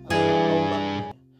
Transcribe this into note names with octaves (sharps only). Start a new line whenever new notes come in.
G2 E3 D4 G#4